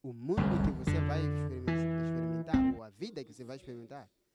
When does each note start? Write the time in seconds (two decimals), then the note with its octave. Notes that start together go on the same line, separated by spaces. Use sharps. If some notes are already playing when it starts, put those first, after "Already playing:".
0.37 G1 C2 F#2
0.60 D2 D#3
0.87 F2 D3
1.67 E3
2.53 D2 C4